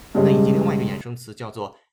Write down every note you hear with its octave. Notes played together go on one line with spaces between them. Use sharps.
G2 C#3 G3 G#3